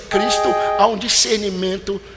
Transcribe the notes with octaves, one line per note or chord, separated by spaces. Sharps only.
G#4 D#5 G5